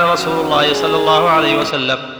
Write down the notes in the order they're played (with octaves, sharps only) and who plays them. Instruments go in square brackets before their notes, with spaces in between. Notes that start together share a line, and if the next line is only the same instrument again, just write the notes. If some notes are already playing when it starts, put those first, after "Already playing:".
[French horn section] E2 D#3 F#3 C#4 F#4
G#4
A#2 G#3 C#4 E4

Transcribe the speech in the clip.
رسول الله صلى الله عليه وسلم